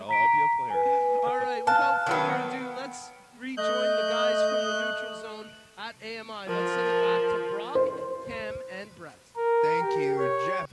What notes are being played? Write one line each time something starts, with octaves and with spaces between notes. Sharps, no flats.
A#5 B6 D7
B4 G#5
F5 A5 F6 F#6
D#3 F#3 B3
A3 D#5 F#6 G6
F3 A#4
C5
A#4
G4
C#5